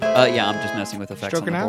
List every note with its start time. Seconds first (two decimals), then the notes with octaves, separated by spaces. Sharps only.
0.02 E3 A3 E4 G#4 C5 E5 G#5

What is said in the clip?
Uh, yeah, I'm just messing with effects Stroking on the out?